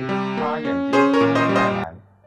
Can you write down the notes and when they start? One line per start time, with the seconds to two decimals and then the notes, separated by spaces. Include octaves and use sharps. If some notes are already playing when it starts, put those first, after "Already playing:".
Already playing: C3
0.09 G3
0.37 A#3
0.65 C#4
0.93 C#4 G#4 C5
1.14 A#4 C#5
1.21 A#2
1.35 C5 D#5
1.49 G3
1.56 C5 D#5